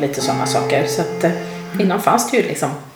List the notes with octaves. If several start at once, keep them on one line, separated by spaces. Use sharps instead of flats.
C3 G#4 A4
F3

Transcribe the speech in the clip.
lite sådana saker. Så att eh, innan fanns det ju liksom